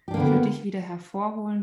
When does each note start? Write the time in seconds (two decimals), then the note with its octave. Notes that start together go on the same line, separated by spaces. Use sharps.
0.08 G4
0.11 D4
0.14 A#3
0.17 D3
0.20 B3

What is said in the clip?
für dich wieder hervorholen.